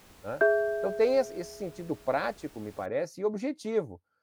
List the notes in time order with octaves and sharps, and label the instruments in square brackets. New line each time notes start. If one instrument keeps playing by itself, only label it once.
[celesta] G#4 E5 G6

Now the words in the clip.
Né? Então tem esse sentido prático, me parece, e objetivo.